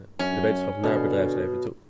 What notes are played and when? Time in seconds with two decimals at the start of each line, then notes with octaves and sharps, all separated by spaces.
0.19 F#2 C#4
0.84 B2 D3 F5